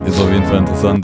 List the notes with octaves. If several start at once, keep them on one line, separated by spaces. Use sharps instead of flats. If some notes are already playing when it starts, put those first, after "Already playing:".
Already playing: E2 C#3 G#3
A4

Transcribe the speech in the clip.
Ist auf jeden Fall interessant.